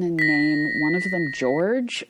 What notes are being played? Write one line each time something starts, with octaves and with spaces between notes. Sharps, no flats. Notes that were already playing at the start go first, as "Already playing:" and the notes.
A#6 B6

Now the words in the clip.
to name one of them George